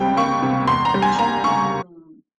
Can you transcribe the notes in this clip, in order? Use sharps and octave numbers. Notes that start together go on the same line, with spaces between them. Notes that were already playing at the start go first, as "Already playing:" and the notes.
Already playing: C#2 C3 G3 G5
A#3 C#6
C3
E2 C6
A#5
G3
G#5
A#3 A#5
C#3 C#6